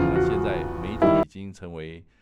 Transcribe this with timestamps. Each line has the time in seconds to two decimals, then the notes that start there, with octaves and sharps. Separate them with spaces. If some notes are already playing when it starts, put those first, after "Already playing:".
Already playing: E2 C#3 F3 F4
0.16 F#4
1.02 D#3 G3 E4